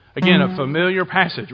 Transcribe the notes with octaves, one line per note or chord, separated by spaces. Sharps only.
F#3